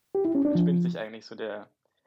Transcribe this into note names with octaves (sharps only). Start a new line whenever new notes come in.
G4
E4
C#4
D4
F3